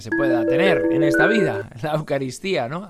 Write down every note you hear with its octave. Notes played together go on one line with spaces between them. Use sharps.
E4 G#6
D5
B4
G#4 G#6
E4
D5
F#6
G4 G6
G4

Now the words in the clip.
se pueda tener en esta vida, la Eucaristía, ¿no?